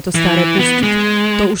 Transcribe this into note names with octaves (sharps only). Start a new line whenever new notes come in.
E3
B3
G#3